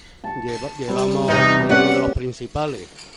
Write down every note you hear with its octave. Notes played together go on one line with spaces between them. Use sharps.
A5 C#6
G3 C4
E2 C3 D#4
B3 C#4 F#4 D5 F#5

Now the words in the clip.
llevamos como uno de los principales